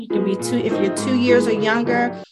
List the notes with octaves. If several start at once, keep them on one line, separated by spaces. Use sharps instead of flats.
F3 G#3 B3
A#2
F3 A3 C4 D#4
G#2
E3 G#3 B3
C#3
F#3 A3 D4 G4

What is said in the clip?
You can be two if you're two years or younger.